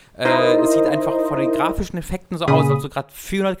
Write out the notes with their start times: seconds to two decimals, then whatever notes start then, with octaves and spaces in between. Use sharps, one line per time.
0.25 D#4 E4 A#4 C5 D#5
2.48 A#2 C#3 G#4 B5 D#6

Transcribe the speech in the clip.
äh, es sieht einfach von den grafischen Effekten so aus, als ob du gerade 400